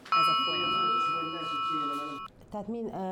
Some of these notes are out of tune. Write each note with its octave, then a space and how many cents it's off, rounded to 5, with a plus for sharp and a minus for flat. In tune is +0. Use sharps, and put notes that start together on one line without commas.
C#6 +0 E6 +0